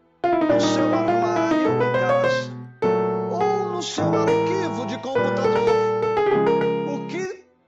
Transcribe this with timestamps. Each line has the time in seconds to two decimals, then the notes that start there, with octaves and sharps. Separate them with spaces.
0.24 F4
0.32 E4
0.41 D#4
0.49 A#2 G3 D4
0.63 D#4
0.79 D#4
0.93 E4
1.08 F4
1.22 F4
1.36 E4
1.51 D#4
1.65 B2 G#3 A4
1.80 B4
1.94 C5
2.09 C#5
2.24 C5
2.82 A#2 F#3 A3 A4
3.41 G#4
3.98 A2 E3 G#3
4.13 A4
4.28 A#4
5.15 A#2 G3 B4
5.44 A4
5.55 A#4
5.67 A4
6.02 A4
6.17 G#4
6.26 G4
6.31 C#3 F3 G#3 G#4
6.46 A#4
6.61 A#4